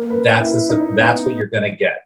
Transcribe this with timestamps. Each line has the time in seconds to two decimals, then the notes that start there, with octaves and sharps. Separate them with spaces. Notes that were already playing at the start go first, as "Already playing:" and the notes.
Already playing: A#3
0.10 B4
0.40 E4
0.69 D#4
0.98 B3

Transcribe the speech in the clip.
that's the, that's what you're going to get.